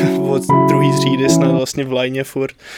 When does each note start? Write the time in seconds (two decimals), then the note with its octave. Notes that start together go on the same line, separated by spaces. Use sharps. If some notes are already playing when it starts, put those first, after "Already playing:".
Already playing: F#3 C#4 E4
0.49 C#3 F#3 E4 B5
1.24 E3 C#4 E4